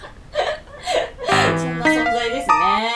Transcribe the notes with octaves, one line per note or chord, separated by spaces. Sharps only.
G#1 G4
E3
D#4 B6
F5
A5 A#5 D6 D#6